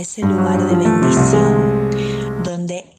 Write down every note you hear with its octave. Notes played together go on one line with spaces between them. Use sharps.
G2
F#3
G2
F3
A3
C3
C2
G#3